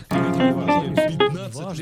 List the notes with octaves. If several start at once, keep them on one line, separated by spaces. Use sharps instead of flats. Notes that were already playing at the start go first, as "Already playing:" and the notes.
F#2 C#3 F3
C4
D4
D#4
G#4